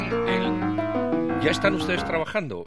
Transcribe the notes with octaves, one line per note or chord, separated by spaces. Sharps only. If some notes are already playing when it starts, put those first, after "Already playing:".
Already playing: A#1
A#3
F#3
G#2
G#2
E4
B3
E3
G#1
G#1
D#3
F#2
C#2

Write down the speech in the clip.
El, ya están ustedes trabajando.